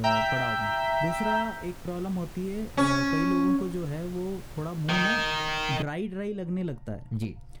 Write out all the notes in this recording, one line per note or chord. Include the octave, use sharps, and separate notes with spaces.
E5 G5 A#5 E6 G6 B6
C#4
D#3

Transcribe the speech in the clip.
पड़ाव में। दूसरा एक प्रॉब्लम होती है कई लोगों को जो है वो थोड़ा मुँह ना ड्राई ड्राई लगने लगता है। जी।